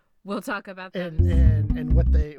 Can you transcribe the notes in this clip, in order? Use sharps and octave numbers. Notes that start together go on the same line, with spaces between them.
F2
C2
G#2
B3
B1
C2